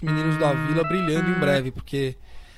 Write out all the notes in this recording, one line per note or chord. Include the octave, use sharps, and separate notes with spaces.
D#3
E5
F#3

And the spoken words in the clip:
meninos da Vila brilhando em breve, porque